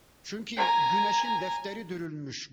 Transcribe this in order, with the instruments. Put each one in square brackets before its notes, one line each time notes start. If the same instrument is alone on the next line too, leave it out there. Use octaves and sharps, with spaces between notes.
[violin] G#5 A#5